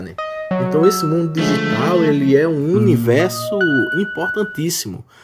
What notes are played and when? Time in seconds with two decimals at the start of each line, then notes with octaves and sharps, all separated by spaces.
0.18 D#5
0.51 F#3
0.83 E6
1.39 D3 F3 G#3 A3
2.74 A#2
3.20 D#5
3.61 F#6